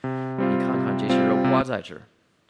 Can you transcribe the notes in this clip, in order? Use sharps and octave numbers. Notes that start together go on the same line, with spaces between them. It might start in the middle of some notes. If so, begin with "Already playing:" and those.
C3
G3 C4 F4
C3
G3 C4 F4
C3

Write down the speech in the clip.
你看看这些肉挂在这儿，